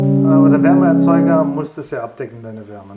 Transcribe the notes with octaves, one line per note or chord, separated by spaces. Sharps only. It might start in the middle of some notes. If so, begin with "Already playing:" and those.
Already playing: C#3 G3 C#4
C#3 F3 G#3 C#4